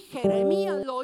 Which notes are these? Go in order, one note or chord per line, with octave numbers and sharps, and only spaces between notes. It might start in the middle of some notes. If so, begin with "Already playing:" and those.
G3